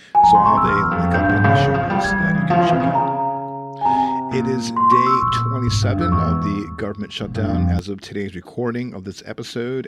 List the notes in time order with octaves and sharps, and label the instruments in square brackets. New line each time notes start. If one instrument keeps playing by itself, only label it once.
[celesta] G#5
[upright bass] F3 [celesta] A#5
[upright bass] C#3 [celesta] C6
[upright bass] C3 [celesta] C#6
[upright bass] G#2 [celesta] E6
[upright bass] E2 [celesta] F6
[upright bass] F2
[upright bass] G2 [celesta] G6
[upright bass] G2
G#2
C#3
E3
F3
G3
[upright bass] G3 [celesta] G#6
[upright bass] E3
C#3
F3
E3
C3
C#3
[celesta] A#5
G#5
[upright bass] C3 [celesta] A#5
[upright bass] A#2
[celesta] C6
C#6
E6
[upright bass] A#2
G#2
G2
[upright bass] F2 [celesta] E6
[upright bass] E2 [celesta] C#6
[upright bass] G#2
G2
F2